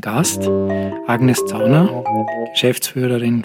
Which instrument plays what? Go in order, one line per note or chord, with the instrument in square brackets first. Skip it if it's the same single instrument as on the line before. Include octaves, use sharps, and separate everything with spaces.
[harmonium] G#2
[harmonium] G2 [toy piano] E4
[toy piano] G4
E5
E4
[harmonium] G#2 [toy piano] E4
[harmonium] G2 [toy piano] G4
[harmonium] C#3 [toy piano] C5
[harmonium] B2 [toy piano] E4
[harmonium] A2 [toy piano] G#5
[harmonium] A#2 [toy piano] E5